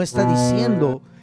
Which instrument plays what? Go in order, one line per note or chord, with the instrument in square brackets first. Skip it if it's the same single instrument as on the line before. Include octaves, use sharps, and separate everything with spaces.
[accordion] B2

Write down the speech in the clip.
está diciendo